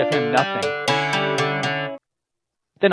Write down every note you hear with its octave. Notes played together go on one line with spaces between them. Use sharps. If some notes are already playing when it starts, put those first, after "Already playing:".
Already playing: D4 F4
D3
G3
D3
D3 C#4 E4
G3
D3
D3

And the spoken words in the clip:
of Him nothing. Then